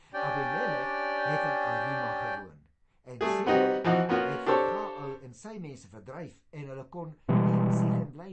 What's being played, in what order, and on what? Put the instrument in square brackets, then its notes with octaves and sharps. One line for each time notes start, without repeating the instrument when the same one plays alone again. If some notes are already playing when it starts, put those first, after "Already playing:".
[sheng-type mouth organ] C#4 D4 G4 D5 G5
[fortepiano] G3 A3 G#4
G3 B3 C4 D#4 F#4 G4
E3 F3 D#4 F#4
A#3 B3 C#4 F4 F#4
D4 G4 A4 C5 C#5
[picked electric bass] B2 E3 G3 G#3